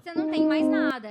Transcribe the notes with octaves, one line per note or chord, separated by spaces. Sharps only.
D#4
D#4
C4